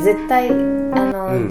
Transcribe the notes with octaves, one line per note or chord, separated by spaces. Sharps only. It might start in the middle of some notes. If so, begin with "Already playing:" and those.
Already playing: D#4
C#4
C4